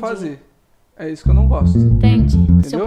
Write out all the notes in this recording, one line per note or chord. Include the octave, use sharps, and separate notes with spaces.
C2
F2
A#2
G#1
A2
C#2
F2
F2